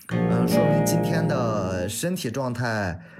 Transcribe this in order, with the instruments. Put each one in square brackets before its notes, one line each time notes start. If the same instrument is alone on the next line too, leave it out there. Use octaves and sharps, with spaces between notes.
[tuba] A#1 [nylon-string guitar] F3 F#3 C#5
[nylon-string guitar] G#3 A#3 D5